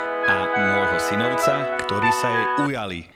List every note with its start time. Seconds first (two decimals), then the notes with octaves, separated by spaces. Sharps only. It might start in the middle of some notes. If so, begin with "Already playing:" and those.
Already playing: G#3 B3 E4
0.22 G#5
0.52 F#5
1.42 B3 F#4 E5
1.71 F#5
2.01 A5
2.32 G#5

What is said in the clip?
a môjho synovca, ktorí sa jej ujali.